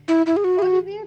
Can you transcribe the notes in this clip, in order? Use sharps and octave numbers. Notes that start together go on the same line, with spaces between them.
E4
E4
G#4
F#4
G#4
F#4